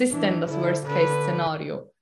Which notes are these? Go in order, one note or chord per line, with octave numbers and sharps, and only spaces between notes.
E3 D4
D3 E4
D3 B4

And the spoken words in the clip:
ist denn das Worst-Case-Szenario?